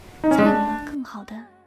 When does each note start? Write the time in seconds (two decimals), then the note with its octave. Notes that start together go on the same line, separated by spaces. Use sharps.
0.24 D#4
0.31 C#4
0.38 G#3
0.46 D4